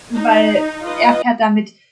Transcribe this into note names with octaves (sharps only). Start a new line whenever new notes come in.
D#4
F4 B4 D#5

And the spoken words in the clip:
weil er fährt damit